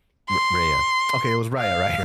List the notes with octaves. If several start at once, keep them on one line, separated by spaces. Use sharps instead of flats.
C6
F5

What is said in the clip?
R- Rhea. Okay, it was Raya, right?